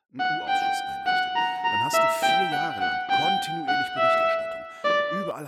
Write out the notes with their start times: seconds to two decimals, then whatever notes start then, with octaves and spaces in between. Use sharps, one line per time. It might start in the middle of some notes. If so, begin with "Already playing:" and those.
0.19 F#5
0.48 G5
1.06 F#5
1.36 A#5
1.64 A#5
1.94 E5
2.23 G5
2.52 F#5
2.81 F#5
3.10 G5
3.68 F#5
3.97 E5
4.84 D5